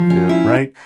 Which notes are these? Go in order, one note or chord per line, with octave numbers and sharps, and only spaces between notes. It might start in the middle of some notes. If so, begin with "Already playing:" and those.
Already playing: F3
C#4
E4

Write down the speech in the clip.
Yep. Right?